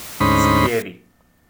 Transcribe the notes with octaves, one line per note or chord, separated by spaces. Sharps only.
D2 G#2 C#4 D#4 C5 B5